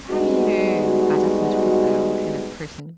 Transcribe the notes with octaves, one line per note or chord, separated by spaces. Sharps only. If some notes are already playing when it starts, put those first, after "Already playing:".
G3 G#3 B3 D#4 F#4